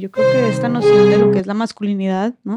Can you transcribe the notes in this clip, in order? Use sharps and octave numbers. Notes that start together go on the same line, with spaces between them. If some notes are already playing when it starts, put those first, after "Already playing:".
C3 D#3 G3 C5
C3 G3 G#4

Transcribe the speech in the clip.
Yo creo que esta noción de lo que es la masculinidad, ¿no?